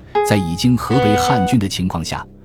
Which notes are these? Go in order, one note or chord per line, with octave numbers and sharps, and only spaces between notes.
G#4
B3 F#5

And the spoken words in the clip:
在已经合围汉军的情况下，